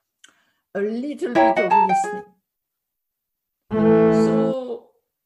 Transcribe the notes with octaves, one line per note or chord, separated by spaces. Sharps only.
E4 G4 C#5 A#5
F#4 D#5 F#5
G#4 A5 A#5
G5
G#4
E3 A3